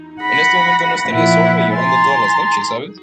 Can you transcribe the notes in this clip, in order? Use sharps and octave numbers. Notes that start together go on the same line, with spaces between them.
F#5 B5 A#6
A#2 F3 E4 F#5
G#5 A#5 C6 A6